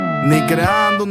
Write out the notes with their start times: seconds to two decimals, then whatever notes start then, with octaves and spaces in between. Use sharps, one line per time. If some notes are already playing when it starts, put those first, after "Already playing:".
Already playing: E5
0.67 D5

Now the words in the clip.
Ni creando un